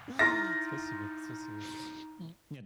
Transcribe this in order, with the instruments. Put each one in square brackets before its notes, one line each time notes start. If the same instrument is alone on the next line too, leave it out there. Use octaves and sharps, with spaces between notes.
[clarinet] D#4 [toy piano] E4 G#4 E5 [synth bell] C6 F6 A6 [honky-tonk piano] A#6